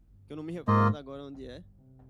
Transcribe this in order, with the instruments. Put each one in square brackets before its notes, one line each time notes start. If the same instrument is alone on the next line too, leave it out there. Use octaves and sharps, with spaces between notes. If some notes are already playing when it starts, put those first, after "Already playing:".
[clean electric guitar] G#2 [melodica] A#3 F4 D#5